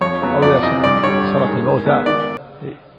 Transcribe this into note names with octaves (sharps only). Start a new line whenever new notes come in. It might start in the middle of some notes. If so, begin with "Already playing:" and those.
F2 C#5
C#3 F#3 B3
F2 D5
C3 E3 D#5
G2 D5
D3 G3 C#5
G2
D#3 G#3
D#3
G#3 B3
D#3 D5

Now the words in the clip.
أو إلى شرك الموتى